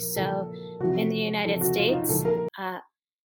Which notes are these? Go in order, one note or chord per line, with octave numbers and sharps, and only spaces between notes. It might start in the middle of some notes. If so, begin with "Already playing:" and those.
Already playing: A#2 F3 A#4
A#2 F3 A4
C3 F3 F#4
C3 F3 A4
F#4
F4
D#4
F4
A#2 F3 A4
A#4